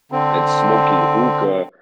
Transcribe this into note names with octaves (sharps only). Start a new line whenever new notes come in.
D3 C4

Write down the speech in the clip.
and smoking hookah